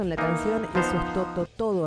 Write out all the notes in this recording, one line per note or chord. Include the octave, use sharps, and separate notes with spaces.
E3 A#3 D#4
F3 B3 D#4 C5 F5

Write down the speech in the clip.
en la canción Eso es Toto Todo